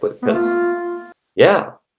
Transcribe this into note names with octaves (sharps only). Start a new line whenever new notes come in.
B3
A3
F4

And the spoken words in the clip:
But because, yeah,